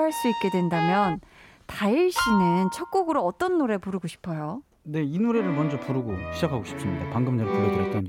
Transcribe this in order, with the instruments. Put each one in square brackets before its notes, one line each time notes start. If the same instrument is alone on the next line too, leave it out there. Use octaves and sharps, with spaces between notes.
[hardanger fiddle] A#5
G#4
[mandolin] A#5 C6 F6
[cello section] B3 C#4 D4 E4
E2 D#5
C#3 E4 A4
G3 G#3 F#4 G4 B4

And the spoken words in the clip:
할수 있게 된다면 다일 씨는 첫 곡으로 어떤 노래 부르고 싶어요? 네, 이 노래를 먼저 부르고 시작하고 싶습니다. 방금 전에 불러드렸던